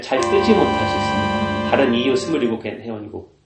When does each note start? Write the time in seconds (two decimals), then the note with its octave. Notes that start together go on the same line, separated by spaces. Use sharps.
0.17 D2 G2 G#3 F4 C5 D5 G5 B5